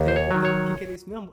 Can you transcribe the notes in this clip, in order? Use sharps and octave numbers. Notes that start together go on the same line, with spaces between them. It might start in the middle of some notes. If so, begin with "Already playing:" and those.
Already playing: D#2
C5
C#5
D#3 F#3
C#5